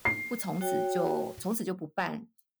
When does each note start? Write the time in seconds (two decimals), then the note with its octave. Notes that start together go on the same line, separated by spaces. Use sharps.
0.05 C7
0.61 F#4 C#5 G5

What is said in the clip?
不从此就从此就不办